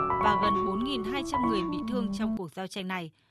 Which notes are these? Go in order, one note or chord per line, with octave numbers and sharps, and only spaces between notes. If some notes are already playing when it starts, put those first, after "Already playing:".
Already playing: F#4 D6 E6
B5
C#6
B5
E4 C#6
F#4
G4
G4
F#4
F#4
E4
B5
E4 C#6
D4
A3
G3
A3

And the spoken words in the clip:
và gần 4.200 người bị thương trong cuộc giao tranh này,